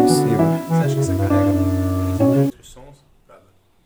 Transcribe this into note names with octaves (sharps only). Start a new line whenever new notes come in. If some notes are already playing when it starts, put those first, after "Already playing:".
Already playing: B3 C#4 D4 F#4
E3
D3
E3 E4
E3
C#3
C#3
F#2
G2
G2 D4
G2
F#2
A2 C#4
B2
C#3